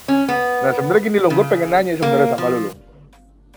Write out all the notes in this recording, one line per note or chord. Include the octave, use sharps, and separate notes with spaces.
C#4
B3
C#3
A#3
F3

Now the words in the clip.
Nah sebenarnya gini loh, gue pengen nanya sebenarnya sama lu loh.